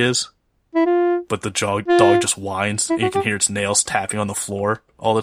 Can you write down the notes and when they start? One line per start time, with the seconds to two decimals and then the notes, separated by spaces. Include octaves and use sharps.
0.75 E4
0.86 F4
1.88 F4
2.90 E4
3.02 F#4
3.15 G4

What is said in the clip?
is. But the dog, dog just whines and you can hear its nails tapping on the floor all the